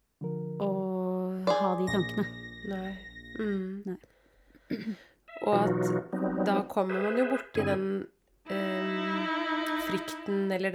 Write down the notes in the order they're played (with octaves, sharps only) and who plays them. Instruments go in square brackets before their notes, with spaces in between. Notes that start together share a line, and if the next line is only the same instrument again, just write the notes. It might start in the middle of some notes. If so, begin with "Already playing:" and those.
[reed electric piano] D3 F3 A#4
[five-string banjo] G#4 C5 D5
[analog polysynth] A#1 A#6
[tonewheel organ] E5
B2 E3 F#3 D#4 F4 F#4
F#3 G3 B3 C4 D#4
G#4 B4 C5 E5
G2 D3 C4 E4 G#4 G#5
[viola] D#4 E4